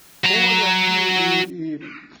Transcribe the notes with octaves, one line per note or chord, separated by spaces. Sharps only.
F#3 A#5